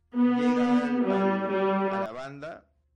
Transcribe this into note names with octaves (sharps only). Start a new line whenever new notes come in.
B3
G3
G3